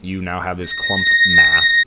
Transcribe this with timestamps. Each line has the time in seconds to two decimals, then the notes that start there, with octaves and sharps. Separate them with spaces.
0.62 A#6